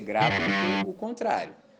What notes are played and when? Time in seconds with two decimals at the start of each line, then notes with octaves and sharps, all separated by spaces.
0.22 D#3
0.30 G2
0.39 E2
0.48 G2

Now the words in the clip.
grato do que o contrário.